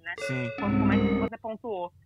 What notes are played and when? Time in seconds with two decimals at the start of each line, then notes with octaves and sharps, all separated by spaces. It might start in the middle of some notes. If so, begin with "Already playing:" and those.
0.18 A4 C#5
0.58 C2 G#2 C#4
0.92 A#4